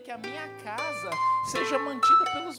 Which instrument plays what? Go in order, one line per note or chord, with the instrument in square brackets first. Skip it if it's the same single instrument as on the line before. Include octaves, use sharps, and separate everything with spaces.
[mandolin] G4
D5
C6
A3
E6
F#5